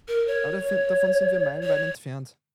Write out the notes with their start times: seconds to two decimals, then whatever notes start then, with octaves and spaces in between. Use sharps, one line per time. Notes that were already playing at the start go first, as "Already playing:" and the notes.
0.08 A#4
0.27 C#5
1.63 C#5